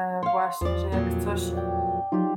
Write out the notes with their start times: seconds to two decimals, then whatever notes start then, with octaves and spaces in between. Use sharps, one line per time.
0.23 C#5 F5 C6
0.61 E2 F3 D5
0.92 F2 A#2 F#3
1.53 D5 G5
2.12 F#3 D#4 F4 G4